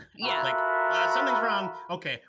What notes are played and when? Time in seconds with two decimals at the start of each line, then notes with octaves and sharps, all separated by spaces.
0.24 F4 F#4 A4 A#4 E5 B5